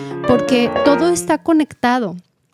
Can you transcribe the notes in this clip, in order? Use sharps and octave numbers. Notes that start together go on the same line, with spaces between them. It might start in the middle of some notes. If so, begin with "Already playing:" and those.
Already playing: C#3
F3
D5
D3 C#5
A#3
F2
C#5
F3 A#4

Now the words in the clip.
porque todo está conectado.